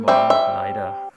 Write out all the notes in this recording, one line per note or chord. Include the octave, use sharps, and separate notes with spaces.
G3 C4 E5
E5